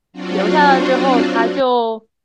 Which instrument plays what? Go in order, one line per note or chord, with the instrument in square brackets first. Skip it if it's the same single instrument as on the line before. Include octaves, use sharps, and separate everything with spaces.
[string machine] F#3 C4 D4 F4 F#4